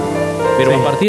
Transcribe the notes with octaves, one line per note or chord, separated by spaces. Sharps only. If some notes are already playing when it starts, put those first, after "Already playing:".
Already playing: G2 E3 A3 D4 F5
D5
A#4
C5
A#4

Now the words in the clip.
Pero a partir